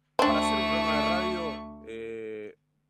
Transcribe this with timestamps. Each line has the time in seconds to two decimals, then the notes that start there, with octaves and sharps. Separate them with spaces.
0.19 D2 A3 C4 D4 C#6